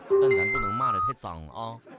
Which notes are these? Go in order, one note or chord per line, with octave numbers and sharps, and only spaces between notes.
G4
C7
E6
D#6